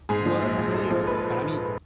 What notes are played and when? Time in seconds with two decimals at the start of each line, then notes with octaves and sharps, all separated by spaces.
0.09 G#2 G#4
0.26 F3
0.42 A#1
0.58 A#1
0.74 G#2 A4
0.90 F3 A4
1.07 B4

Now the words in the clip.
Jugadores a seguir, para mí,